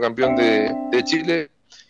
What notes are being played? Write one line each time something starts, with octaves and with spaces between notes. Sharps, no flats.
C4 D4 E5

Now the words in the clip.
campeón de, Chile.